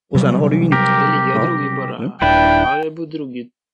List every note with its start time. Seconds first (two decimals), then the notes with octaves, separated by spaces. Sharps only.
0.15 C3 F#3 G3
0.72 G4 A#4
2.22 D#1 D4 E4 B4 G5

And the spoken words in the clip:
Och sen har du ju inte, Det ligger, jag Ja. drog ju bara... Mm. Ja, jag drog ju